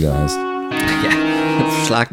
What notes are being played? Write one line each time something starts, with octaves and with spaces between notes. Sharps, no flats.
C#4 F#4
D#3 G#3
E3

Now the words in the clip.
der heißt. Ja, schlag